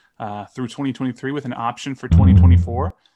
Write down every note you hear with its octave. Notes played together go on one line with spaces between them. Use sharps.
E2
G#2
F#2
G2
F2